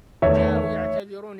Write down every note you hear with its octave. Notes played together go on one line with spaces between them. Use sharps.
E2 D#3 A3 C#5 E5